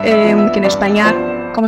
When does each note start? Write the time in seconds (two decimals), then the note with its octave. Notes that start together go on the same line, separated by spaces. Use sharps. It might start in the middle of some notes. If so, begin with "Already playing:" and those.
Already playing: G2 E5
0.11 E5
0.24 F3 B3
0.38 E5
0.65 G2 D5
1.05 F3 B3 C5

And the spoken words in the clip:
em, que en España, como